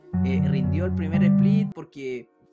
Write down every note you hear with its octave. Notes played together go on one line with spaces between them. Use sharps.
F#2 F#3
D3
F#2
F#2
D3 G3
D3